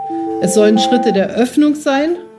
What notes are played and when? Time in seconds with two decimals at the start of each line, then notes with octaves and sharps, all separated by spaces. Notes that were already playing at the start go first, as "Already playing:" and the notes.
Already playing: G5
0.10 E4
0.27 A4
0.43 C5
0.59 E4
0.76 C5 G5
0.93 E4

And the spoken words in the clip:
Es sollen Schritte der Öffnung sein